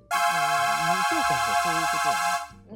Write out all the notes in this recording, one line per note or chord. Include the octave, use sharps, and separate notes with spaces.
F5 G#5 C6 C#6 E6 G6